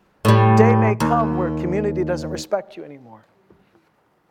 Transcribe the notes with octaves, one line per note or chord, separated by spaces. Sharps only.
A2 G3
D#2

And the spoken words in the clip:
The day may come where community doesn't respect you anymore.